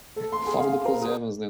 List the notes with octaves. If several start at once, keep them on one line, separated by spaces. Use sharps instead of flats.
A4
C6
G#4
F5
A#4
D#6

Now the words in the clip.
Pobre do Chris Evans, né?